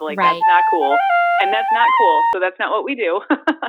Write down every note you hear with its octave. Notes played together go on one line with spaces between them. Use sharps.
C6
A5
G5
F5
G5
F5
G5
A5
A#5
C6
A#5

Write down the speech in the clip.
Like right. that's not cool." And that's not cool. So that's not what we do.